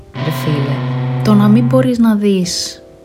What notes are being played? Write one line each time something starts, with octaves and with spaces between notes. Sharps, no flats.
C3 B3 E5